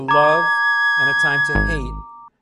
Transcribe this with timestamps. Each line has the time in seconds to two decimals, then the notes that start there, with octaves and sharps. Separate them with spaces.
0.08 A#5 D6 G#6
1.55 G#1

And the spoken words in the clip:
love and a time to hate,